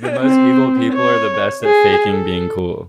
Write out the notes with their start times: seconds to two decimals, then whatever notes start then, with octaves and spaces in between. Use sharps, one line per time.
0.21 C4
0.94 C#5
1.65 G#4
2.11 A4